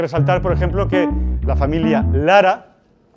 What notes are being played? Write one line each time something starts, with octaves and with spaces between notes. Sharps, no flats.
C#3
G1
D2
A1
D4
B1
D2
G1
A3
E2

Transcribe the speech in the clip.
resaltar, por ejemplo, que la familia Lara